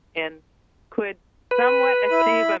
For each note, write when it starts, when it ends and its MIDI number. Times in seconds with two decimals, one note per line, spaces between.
1.51 2.21 71
2.11 2.54 64
2.11 2.54 83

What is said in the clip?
and could somewhat achieve a